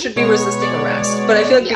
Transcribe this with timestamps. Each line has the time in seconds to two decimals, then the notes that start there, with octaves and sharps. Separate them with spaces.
0.16 B2 G#3 B3 C#5
0.62 D5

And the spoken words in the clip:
should be resisting arrest. But I feel like yeah.